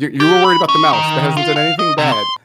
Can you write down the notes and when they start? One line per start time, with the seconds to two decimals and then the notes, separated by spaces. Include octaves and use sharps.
0.20 G4
0.44 B5
0.69 C#4
0.93 D#3
1.37 F4
1.56 F5
1.79 D#5
1.98 C3
2.12 C6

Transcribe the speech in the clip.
You, you were worried about the mouse. That hasn't done anything bad.